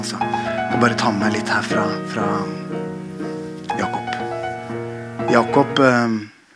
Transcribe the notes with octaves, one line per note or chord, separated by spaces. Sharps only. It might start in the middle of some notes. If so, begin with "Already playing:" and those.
Already playing: A#2 G#3
A#2 G#3 G#5
G#5
E5
F#5
A#2 G#3 F#5
A#2 G#3
D#3 F#3 A#3 D#5
D#3 F#3 A#3
D#3 F#3 A#3
D#3 F#3 A#3
A#2 A#3 G#5
F#5
G#5
F#5
A#2 A#3 F#5
E5
F#5
A#2 A#3
A#2 A#3 E5
G#5
F#5
A#4
G#4
C#3 A#4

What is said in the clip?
Altså. Jeg skal bare ta med litt her fra, fra Jakob. Jakob eh,